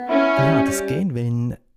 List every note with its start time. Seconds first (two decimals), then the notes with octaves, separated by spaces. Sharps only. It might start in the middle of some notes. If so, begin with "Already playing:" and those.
Already playing: B3
0.09 C#4 E4
0.37 G3
0.66 G3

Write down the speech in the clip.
Ich habe das gern, wenn,